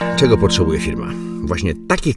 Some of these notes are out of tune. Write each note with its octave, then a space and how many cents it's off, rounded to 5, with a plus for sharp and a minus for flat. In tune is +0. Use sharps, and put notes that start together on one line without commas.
F3 -5 A3 +0 F4 -35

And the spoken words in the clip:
czego potrzebuje firma. Właśnie takich